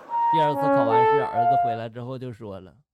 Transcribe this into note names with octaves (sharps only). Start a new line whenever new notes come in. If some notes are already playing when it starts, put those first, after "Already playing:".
A#5
C#4
A4
F5